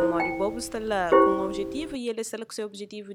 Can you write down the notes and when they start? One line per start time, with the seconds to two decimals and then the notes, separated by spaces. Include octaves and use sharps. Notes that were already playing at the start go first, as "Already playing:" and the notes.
Already playing: E4 A4 C5
0.20 G5
1.12 C#4 E4 G4 C5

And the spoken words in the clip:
O Bob está lá com um objetivo e ele está lá com o seu objetivo